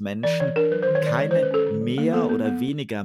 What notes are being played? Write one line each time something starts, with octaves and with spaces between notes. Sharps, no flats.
E3 D5
E3 C#5
D4 A#4
F#3 B4
D#3 C5
C#5
D#3 D5
G#3 C#5
C#4 C5
B4
C#4 A4
D3
G3
A#3
B3 A4
B3
B3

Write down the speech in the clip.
Menschen keine mehr oder weniger